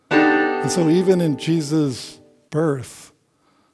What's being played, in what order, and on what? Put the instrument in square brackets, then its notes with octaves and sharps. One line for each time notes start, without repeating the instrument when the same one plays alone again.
[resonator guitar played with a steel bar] B3 D4 D#4 G4 A4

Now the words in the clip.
And so even in Jesus' birth,